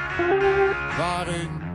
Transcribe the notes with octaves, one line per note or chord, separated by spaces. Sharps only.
F4
G4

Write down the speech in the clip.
waarin